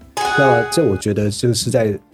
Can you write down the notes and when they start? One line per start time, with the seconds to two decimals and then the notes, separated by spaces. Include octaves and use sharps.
0.17 G#4
0.21 F#4
0.25 F#5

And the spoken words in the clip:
那这我觉得就是在